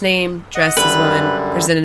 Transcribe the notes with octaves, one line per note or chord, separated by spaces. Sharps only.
D#5 F#5
F#2 D3 G3 B4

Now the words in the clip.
name, dressed as a woman, presented